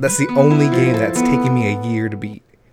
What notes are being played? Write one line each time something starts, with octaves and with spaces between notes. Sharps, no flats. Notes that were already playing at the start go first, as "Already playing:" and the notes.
B4
B3
E4
F3
A4
B3